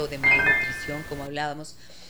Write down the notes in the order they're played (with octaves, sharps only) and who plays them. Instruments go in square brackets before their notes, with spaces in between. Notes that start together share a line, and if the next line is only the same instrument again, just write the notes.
[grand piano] C7
D#7
G6
A6